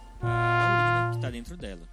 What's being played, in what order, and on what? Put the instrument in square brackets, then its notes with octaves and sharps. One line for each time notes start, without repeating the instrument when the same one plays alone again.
[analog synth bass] A#2 [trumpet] F4